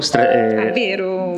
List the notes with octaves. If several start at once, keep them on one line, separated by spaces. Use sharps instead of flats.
F5
C5
F#5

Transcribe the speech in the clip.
Stra- eh, ah, vero?